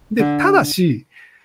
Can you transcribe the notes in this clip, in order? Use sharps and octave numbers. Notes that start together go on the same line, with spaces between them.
D3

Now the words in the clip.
で、ただし、